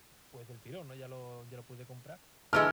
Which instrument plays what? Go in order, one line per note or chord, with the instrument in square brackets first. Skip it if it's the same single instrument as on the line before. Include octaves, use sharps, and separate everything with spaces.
[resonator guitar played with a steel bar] D3 E3 G#3 [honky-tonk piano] F6